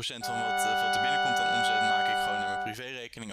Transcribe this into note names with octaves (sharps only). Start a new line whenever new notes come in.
G3 F#5